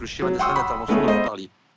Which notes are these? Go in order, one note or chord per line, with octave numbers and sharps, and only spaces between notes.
F#3
F#5 G5 C6 C#6 D#6 E6
B5
G#3 A3 B3 C#4 E4 G#4
C5 D#5